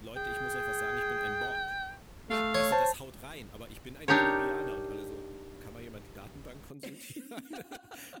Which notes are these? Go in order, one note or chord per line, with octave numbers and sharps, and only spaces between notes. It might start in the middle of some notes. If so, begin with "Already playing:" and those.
G#4 G5
A3 F5
C#5
C5 A5
D4 D#4 G4 A#4 C#5